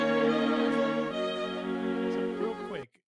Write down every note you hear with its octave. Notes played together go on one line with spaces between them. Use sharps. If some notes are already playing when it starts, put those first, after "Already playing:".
Already playing: D#3 A#3 C#4 C#5
D#5
C#5
F#3 A#3 C#4 D#5
A#4
G#4